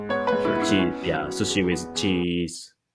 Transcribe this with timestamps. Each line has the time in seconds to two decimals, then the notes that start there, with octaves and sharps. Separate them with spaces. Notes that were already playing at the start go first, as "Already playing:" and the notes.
Already playing: G#2
0.09 B3 C#5
0.27 B4
0.32 G#2
0.45 E4
0.56 B3
0.62 E4
0.79 C#4
1.02 F#3
1.26 F#3
1.48 E2
1.72 B3
1.95 E2